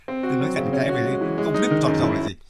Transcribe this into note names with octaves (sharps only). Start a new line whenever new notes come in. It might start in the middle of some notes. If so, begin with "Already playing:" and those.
C4
F#4
F#3
C#3
C#4
F#4
G#3
E3
G#3
D#4
D#3
F#2
E4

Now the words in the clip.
tương đối cặn kẽ về công đức giọt dầu là gì.